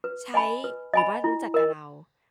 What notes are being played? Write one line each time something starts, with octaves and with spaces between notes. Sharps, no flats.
B4
D#5 G#5 B5
B4
D#5 G#5 B5
E4
A#4 D#5